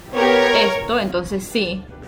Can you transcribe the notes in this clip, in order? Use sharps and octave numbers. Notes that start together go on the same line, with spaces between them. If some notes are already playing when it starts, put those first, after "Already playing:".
B3 G4 A#4 C#5